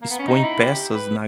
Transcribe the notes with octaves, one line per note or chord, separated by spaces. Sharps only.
A#3
B3
C#4
D#4
E4
G4
B4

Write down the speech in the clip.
expõe peças na